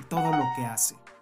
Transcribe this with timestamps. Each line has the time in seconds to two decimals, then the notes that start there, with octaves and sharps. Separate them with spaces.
0.17 F#5
0.25 A#5
0.33 F#5
0.41 A#5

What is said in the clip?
todo lo que hace.